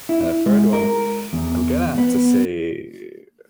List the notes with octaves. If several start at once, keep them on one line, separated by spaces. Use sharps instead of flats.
E4
G#3
A#4
E2
B3